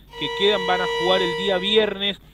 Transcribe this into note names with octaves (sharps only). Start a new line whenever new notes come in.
A#4 B5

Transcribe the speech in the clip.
que quedan van a jugar el día viernes.